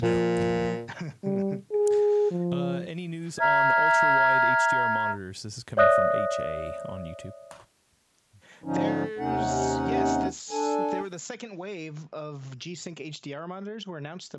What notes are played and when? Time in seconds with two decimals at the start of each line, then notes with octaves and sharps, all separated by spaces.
0.03 A#2 F3
1.24 G3
1.72 G#4
2.31 F3
3.39 E5 A#5 F6 G#6
5.77 C#5 D5 E5 D#6 F#6 A#6
8.64 G#2 D3 F3 C#4 D#4
9.18 D#2 C3 C#4 D#4 F#5
10.51 D4 A4 G#5